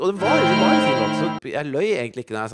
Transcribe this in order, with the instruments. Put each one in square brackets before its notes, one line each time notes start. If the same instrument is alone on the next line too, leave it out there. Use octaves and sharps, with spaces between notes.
[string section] A2 D#3 E4 C5 G5 F6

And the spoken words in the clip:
Og det var, det var en fin låt, så jeg løy egentlig ikke når jeg